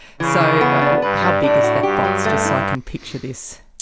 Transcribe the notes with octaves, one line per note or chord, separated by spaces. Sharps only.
C#3 E3
E3
B3
D4
G2 B4
G3
A2 D4
F#4
G2 G4
F#3
A3
E4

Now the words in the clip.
so uh, how big is that box? Just so I can picture this.